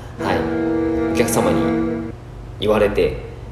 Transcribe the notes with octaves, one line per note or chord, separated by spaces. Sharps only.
E2 E3 A#3